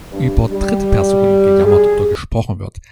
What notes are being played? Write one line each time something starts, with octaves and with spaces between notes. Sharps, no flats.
G2
G3
G#4